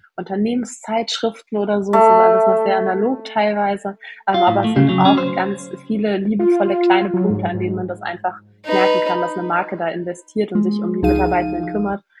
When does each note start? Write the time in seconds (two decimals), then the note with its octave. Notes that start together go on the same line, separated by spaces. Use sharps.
1.93 A3
4.34 F4
4.47 A2
4.64 A3
4.76 C#3
4.89 F#3
5.05 C#4
5.18 C5
6.39 F4
7.14 F#3
7.30 G#2
7.55 G#2
8.66 D#4 B4
10.55 G#3
11.02 C#2 F3 D#4 G#4 F5 D#7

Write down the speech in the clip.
Unternehmenszeitschriften oder so. Es ist alles noch sehr analog teilweise. Ähm, aber es sind auch ganz viele liebevolle kleine Punkte, an denen man das einfach merken kann, dass eine Marke da investiert und sich um die Mitarbeitenden kümmert